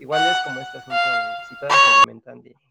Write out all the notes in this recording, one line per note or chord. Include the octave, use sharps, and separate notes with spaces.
F#5
F5
C#5